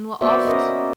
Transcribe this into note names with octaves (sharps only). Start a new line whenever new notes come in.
A#3 B3 F#4 C5 D5 E5
C#4 A#4 D#5